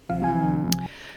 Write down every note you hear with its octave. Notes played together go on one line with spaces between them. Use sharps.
C2 C3 F3 F5
G#5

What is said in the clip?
mm,